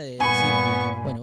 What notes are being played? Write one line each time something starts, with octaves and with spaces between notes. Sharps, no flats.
G2 A#2 B3 G#5 B5 C#6